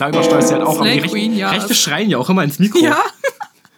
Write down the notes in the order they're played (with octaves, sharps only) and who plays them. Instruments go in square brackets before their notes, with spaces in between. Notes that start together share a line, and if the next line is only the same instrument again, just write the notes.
[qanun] E3 A3 C4 D#4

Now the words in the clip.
da übersteuert sie halt auch, aber die Rechten, Queen, ja. Rechte schreien ja auch immer ins Mikro. Ja.